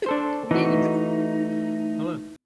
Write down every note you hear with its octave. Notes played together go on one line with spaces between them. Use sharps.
D4 A4 C5
E3 A3 D#4 F#4